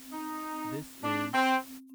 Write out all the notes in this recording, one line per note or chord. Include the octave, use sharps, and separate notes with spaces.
D#4
D4
C4